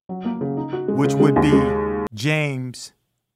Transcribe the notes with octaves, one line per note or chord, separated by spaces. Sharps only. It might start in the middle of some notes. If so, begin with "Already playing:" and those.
F#3
A#3
C#3
D#4
F#4
G#3
C#3
G#3
D#2
G#3